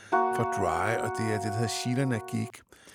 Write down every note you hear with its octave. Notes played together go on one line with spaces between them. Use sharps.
A#3 F#4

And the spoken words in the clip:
fra Dry, og det er det, der hedder Sheila Nagik.